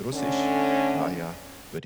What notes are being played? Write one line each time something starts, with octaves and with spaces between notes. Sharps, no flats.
D3 A3 C#4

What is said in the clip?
Russisch. Maja wird